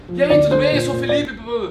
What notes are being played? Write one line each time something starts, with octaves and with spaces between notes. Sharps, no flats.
F3
D2 D5
D3 C5
A#2
A#2
D5